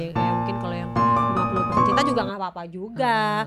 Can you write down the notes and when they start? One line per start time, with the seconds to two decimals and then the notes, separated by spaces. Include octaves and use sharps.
0.15 A#2 A5
0.96 A#2 C6
1.17 D6
1.37 D#6
1.56 D#6
1.72 C6
1.77 B2 C#6
1.92 D6
1.97 C#6